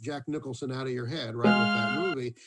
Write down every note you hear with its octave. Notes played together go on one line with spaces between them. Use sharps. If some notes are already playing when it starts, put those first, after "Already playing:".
G#3 F5 C6 F6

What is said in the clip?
Jack Nicholson out of your head, right, with that movie.